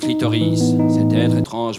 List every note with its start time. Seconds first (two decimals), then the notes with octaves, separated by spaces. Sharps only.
0.03 D#4
0.22 A2
0.41 E3
0.61 B3
0.79 D#4
0.98 A2
1.16 E3